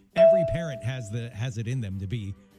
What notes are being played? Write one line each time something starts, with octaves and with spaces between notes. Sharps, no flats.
E5